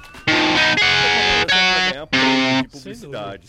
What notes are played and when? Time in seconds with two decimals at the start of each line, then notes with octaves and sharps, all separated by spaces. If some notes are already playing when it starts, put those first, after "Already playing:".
0.28 D#3 F3
0.55 B3 D#4
0.77 G#4 F#5
1.49 C#5 F#5
2.13 C3